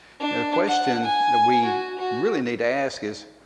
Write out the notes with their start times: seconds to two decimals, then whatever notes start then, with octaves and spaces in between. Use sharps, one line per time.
0.20 D4
0.67 F#5
1.04 G#5
1.64 F#4
1.98 F#4